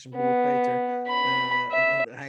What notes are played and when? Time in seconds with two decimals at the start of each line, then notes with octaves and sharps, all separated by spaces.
0.15 B3
1.08 B5
1.71 E5